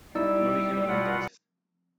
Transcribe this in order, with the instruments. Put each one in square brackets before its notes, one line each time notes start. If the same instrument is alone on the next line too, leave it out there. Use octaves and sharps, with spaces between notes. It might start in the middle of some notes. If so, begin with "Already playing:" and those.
[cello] G3 [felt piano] D#4 E4 [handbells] D5 E6
[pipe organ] B2 F4 F#5